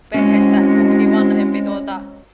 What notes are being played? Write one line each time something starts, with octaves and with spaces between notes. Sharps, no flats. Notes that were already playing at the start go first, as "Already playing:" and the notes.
G#3 C4 C#4 E4 F#4